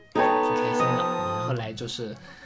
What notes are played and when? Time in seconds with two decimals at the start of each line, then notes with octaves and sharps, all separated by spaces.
0.15 B3 D#4 A4 C#5 G5 A5
0.80 F3 D#5 D#6